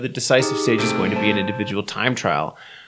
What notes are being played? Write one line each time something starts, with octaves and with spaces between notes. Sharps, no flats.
D#4 G4 G#4
C3 A3 D7
C5 A5